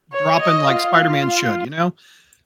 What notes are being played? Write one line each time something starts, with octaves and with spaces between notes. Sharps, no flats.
C#5
D#5
F4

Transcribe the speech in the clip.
dropping like Spider Man should. You know,